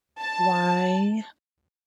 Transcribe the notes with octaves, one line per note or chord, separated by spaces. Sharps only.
A5